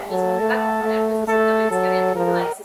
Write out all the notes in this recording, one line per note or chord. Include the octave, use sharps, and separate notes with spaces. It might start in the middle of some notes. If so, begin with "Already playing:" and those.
F#3 A4
A3
A3
A3 A4
F#3 A4
F3 A#4